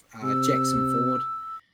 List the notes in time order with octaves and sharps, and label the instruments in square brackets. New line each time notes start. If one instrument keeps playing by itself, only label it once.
[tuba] C3 [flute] E6